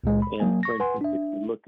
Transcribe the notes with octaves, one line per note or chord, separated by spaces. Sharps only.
C#2 A#2 G#3
B5
F#3 A#3 G#5
C#6 A#6
B4 F#5 G#5 C6
D4 E5